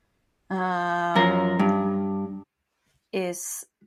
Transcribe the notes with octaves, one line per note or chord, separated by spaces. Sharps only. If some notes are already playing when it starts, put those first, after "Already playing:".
F#2 F3 A#4
G2